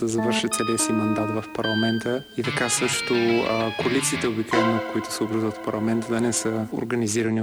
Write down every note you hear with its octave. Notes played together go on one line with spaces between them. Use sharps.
A3
D#6
D#4
G6
D3
G#4
C#3
A#4
G3
E4
D5
G#5
E2
D3
E2
E4 C5 F5 F#5 B5 C6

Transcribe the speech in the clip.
да завършат целия си мандат в парламента и така също коалициите обикновено, които се образуват в парламента, не са организирани